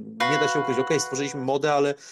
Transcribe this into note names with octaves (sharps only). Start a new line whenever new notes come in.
F#4 B4 F5